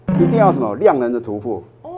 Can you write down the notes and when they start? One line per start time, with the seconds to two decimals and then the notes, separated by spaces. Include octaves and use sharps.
0.08 F#3
0.12 D#3
0.16 D4
0.19 C4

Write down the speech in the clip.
一定要什么量能的突破，哦